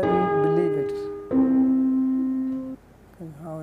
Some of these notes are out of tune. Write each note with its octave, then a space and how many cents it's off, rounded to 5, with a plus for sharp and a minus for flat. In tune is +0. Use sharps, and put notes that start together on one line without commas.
D#4 +0 G#4 -40
C4 +0 E4 +0